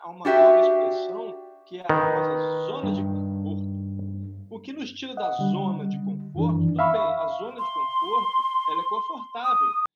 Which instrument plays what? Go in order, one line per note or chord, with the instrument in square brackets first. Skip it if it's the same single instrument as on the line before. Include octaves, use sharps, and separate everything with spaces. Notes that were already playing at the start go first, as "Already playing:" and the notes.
[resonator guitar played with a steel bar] D4 F#4 G4 E5
[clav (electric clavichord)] D#3 [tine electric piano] B4
[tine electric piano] G2
[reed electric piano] D#5 F#5
D3 G3
F#2 D#3 E3 D4
E5 F5 B5 C#6
[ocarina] C6
D#6